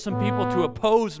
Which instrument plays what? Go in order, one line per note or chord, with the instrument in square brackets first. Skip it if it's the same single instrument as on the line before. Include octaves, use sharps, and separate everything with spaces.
[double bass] A2 [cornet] B3
[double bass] A2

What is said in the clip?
some people to oppose